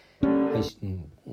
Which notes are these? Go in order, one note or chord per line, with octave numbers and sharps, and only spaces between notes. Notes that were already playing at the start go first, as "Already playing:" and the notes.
D3 G3 A#3 C#4